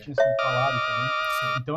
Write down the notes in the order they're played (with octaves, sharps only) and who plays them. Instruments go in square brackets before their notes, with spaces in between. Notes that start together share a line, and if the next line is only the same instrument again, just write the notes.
[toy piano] C#5 E5
[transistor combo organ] D#5 D6 F6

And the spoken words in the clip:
tinha sido falado também. Sim. Então,